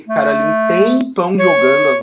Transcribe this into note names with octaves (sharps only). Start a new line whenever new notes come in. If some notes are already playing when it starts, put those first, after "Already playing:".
A3
C#5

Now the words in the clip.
ficaram ali um tempão jogando as